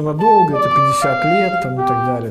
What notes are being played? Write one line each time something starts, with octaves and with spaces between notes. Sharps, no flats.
A5
D5
F5
G4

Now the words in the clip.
надолго, это 50 лет там, и так далее.